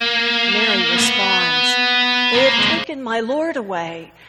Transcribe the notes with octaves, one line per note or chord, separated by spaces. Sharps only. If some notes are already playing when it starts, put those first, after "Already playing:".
Already playing: A#3
B3
A#3
G#3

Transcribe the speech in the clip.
Mary responds, They have taken my Lord away.